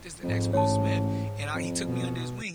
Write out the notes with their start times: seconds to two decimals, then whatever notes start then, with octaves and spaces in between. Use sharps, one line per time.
0.23 F2 G#2
0.53 A1 C#5 A5
1.55 F2
1.86 B2